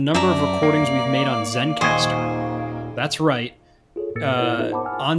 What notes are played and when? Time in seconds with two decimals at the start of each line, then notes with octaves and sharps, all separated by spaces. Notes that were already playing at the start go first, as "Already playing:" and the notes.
0.15 F#2 D5 E5 A5 A#5
0.63 A#3
1.81 D#1 C5 D#5 G#5 C#6 G#6
3.96 F4 G#4 A4 C#5
4.15 A2 A#3 A#4 E6 A6 C#7
4.38 E4 F4 A#4 B4 C#5 D#5
4.58 B3 D#4 F4 G#4 A#4 C5
4.71 C5 F#5 A5 B5 D6
4.85 F#5 G#5 A5 E6 F6